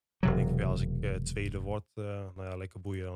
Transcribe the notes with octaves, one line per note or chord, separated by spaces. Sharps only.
E1 C3 F#3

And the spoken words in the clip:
Ik denk van ja, als ik eh, tweede word, eh, nou ja, lekker boeien, dan